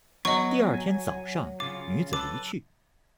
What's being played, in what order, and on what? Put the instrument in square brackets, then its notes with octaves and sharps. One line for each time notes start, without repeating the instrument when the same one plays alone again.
[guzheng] F#3 [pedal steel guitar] B3 [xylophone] D#5 C#6
[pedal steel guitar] G#5
[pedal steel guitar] C#3 F4 [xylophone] D6
[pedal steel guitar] A4 B4 [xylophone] D6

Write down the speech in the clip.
第二天早上，女子离去。